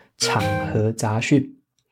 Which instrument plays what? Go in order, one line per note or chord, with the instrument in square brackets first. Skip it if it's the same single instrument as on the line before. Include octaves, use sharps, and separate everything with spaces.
[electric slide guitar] B2 [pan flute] A#4
[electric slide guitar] E2 G2 D#3 [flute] C5 [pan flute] G5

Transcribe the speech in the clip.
场合杂讯。